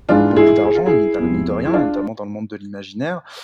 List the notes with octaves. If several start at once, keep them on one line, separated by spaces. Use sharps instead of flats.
G#2 E3 D4 F4
E4 G#4
G#4
F4
E4 G#4
E2 C3 F3
E4
D4 F4